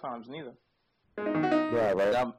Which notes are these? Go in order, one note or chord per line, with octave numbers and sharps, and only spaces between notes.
G#3
D#4
D#3
F#4
D#4